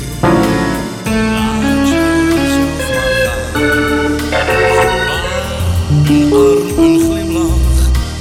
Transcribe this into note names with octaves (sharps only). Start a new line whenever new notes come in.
A2 D3 F3 F#3 C#4 E4
A3
C#4
E4
C#4
C5 G#6
D4 A4 F#6
C5 C#5 D#5 F5 F#5 A5
F#4 A4 C5 A#5
A#5 F#6
C5 C#5
F2
D3
D4
G#4
E4
B1